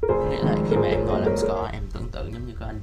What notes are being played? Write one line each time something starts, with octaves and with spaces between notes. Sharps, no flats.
A#4
F1 G#4 C5
F2 D#3 G#3
A#4
A#1 G#4 C5
A#4 C#5
G#2 F#3 A#3 C5 D#5
A#4 C#5
A#4 C#5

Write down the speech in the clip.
nghĩa là khi mà em ngồi làm score em tưởng tượng giống như có anh